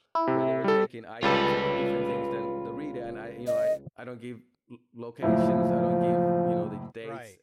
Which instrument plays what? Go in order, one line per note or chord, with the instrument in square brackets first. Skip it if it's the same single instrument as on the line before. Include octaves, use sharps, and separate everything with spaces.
[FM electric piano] E4
[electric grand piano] C3
G3 A4
[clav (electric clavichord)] C#2 G3 A4 [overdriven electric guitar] F4 B4
[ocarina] D#5
[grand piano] F#1 A2 E4 [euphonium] F3